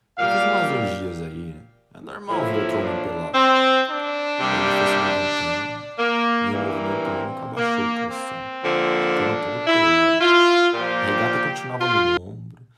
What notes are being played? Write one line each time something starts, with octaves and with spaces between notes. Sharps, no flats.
A#2 G3 A#3 F5
A2 F3 A#3 E4
D4
C4
D4
C3 G3 A#3
A#3
G2 E3 A#3
C4
A#3
C4
D3 F3 A#3
D4
E4
F4
A#2 F3 A#3 G4
F4